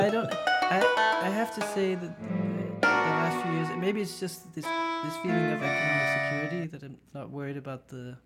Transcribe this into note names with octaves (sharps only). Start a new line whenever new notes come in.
E5
D#5
F#5
F#4
B4
A3
E4
G#3
A2 F3 G3
B3 D4 F#4 A#4
E4
A3 F4
C#3 D5 E5 F#5 A#6